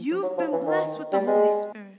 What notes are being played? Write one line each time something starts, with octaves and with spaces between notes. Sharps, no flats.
F#3
F3
E3
D#3
G3
G#3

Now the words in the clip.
You've been blessed with the Holy Spirit.